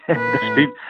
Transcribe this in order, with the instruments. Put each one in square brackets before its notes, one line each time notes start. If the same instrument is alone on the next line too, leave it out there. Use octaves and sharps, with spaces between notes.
[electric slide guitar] A#2 [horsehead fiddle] B4
[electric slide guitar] A2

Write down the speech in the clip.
das stimmt.